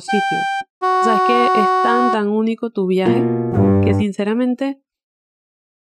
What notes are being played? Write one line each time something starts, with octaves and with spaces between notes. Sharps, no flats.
G5
F#4
B2 A#3 F4
G2